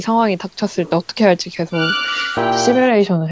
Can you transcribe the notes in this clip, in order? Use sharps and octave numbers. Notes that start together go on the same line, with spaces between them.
D6 F6 F#6
A#2 E4 G4 G5